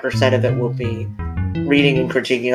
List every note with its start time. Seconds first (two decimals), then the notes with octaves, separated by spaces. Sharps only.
0.13 A2
0.49 C3
0.84 G#2
1.19 E2
1.37 F#2
1.55 E3
1.79 D#3
1.96 E3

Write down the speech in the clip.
percent of it will be reading and critiquing